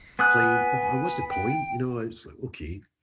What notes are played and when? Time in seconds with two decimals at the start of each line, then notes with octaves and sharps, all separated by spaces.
0.19 B3 G#5 D#6 F#6
1.30 G5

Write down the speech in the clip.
play and stuff. Oh, what's the point? You know, it's like, okay,